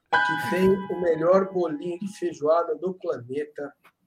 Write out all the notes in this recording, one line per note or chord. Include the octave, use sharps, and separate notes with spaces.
G#5 B5 F#6 G6